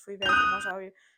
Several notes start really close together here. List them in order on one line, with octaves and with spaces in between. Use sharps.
F7 G6 D#6 F#6